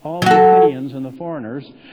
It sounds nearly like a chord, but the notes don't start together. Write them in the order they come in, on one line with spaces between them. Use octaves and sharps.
F#3 F#4 A4